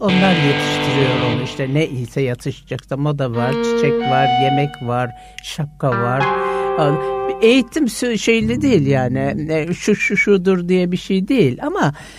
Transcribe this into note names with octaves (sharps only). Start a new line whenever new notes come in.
D3 B3
A#3 A#4
F#5
G3
F#3 G4 C5 G#5 C6
C#2 G#2